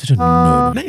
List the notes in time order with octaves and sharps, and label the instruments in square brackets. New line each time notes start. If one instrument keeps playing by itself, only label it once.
[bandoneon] B3